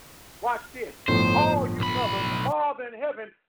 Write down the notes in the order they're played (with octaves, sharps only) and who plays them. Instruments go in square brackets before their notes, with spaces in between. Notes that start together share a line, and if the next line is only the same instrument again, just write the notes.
[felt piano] G1 A2 F3 [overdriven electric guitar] C5
[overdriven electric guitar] B1 B5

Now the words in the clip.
Watch this all you mothers, Father in heaven